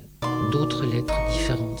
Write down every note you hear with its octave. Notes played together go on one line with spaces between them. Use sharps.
D#2 B2 D5 C6
G#1 D#4 C#6
E3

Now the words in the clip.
d'autres lettres différentes.